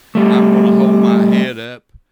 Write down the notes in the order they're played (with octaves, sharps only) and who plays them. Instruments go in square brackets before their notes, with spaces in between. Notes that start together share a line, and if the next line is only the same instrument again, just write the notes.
[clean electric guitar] G3 A3